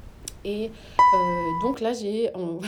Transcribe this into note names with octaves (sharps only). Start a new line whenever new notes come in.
B5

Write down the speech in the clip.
Et donc là, j'ai